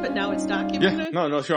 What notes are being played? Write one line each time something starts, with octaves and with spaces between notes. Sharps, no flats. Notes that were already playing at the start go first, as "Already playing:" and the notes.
Already playing: G2 G3 F4 G4
C#4
D#4
G2
G3 F4
G2